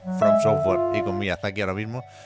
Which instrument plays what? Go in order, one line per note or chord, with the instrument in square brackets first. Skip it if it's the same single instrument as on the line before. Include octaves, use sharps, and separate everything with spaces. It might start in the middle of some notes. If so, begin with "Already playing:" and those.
[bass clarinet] F#3
[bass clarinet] G#3 [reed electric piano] E5
[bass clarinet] D3
F4